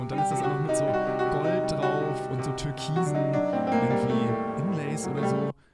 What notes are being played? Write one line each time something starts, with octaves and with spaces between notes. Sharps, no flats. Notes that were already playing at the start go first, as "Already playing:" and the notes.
Already playing: C3
G3
G4
C3
F#4
C3
C3 D#4
G3
F#4
C3
F#4
C3
C3 D#4
G3
G3 F#4
C3
C3
C3
C3
C3
F#3 F#4
D4
F#3 D#4
F#3 D4
A2 C4
C4
A2 A#3
A2 G3
A2 A3
A2 A3
A2
A2
A2
F#3
A3
A2 G3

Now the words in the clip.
Und dann ist das auch noch mit so Gold drauf und so türkisen irgendwie Inlays oder so.